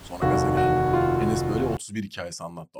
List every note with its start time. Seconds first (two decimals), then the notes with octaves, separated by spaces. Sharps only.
0.22 F1 D#2 D#3 F#4
0.57 F#4
0.93 F4